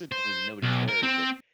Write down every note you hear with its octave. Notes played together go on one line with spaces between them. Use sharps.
C5
B1
A#4
C4